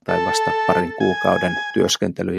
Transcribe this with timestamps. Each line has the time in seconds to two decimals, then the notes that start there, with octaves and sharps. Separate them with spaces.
0.09 A4
1.00 G#5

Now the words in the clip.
tai vasta parin kuukauden työskentelyn